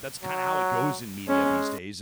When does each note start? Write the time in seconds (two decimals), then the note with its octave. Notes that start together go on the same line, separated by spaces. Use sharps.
0.23 F#3
1.28 G#3 C#4